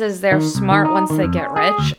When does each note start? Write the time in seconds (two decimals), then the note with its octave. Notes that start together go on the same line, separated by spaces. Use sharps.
0.32 D#3
0.55 C2
0.71 D#3
0.85 D#4
1.10 D#3
1.23 F2
1.37 C#4
1.56 G#4
1.78 D2